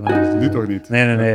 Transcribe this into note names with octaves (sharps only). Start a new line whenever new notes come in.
D#4 F#4 D#5 G#5